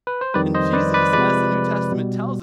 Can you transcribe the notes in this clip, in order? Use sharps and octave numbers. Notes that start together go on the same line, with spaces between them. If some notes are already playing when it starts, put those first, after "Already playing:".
B4
C5
F2 D#3 G3 B4 D5
C5 D#5
B4 D5
B4 D5
C3 F3 G#3 B4 D5
B2 G3